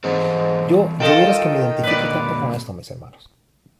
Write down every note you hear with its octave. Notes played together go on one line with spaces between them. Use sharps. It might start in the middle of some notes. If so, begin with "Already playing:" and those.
G#2 E3 C4 A4
D#3 F4 A4 D#5 G5
A#2 D3 B4 D5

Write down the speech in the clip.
Yo, yo vieras que me identifico tanto con esto, mis hermanos.